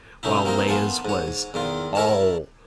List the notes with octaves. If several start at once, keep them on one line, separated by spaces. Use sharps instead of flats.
F#3 A3 C#4 D#4 E4
A#3 C4 D#4 A#4
B3 F4 G#5 A5
G#2 C#5
E2 D#3 F4
E4 A4 A#4 C#5 A5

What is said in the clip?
while Leia's was all